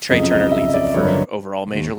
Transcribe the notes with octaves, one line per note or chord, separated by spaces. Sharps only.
F2 C#3 F#3 D#5
D#5
E5
D5
G2 D3 F#3 A#3 C#5